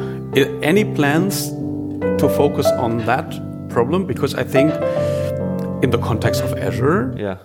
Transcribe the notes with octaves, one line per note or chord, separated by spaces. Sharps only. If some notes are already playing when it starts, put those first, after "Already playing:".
Already playing: C2 E3 G4
C3 A4
C2
D3
G1
F#2 B4
D5
G1 D5
E5
E3
G1
F#2
G1
E3 E5
D5
C5
F#1 D5
F#2
F#1
C3 D5
E1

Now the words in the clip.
It, any plans to focus on that problem because I think in the context of Azure, yeah.